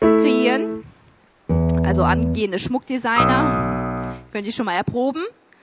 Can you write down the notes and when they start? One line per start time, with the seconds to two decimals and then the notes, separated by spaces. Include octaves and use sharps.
0.02 A3 E4
1.49 E2
3.16 B1 D#6 E6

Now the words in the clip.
kreieren. Also angehende Schmuckdesigner könnt ihr schon mal erproben.